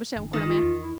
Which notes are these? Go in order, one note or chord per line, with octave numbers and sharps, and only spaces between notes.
G1 E3 D4
D#3
F4
E2
E4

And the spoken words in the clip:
beskjed om hvor de er.